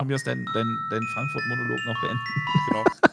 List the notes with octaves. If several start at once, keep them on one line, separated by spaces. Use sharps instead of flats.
A#6
E6
D#7
D#7
A6
F7
C#6
B6
B5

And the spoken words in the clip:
von mir aus deinen dein, dein Frankfurt-Monolog noch beenden. Genau.